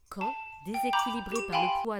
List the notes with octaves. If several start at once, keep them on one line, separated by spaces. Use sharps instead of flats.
A5
G5
A#5 B5 D6 G6 F7
G4
F5 G5 G#5 B5 C6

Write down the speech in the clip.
quand, déséquilibrée par le poids